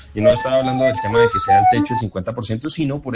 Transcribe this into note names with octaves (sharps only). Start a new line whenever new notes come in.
D#5
A5
E5
G5
E5
A5
A#4
E6
G5
F#5
D4
A5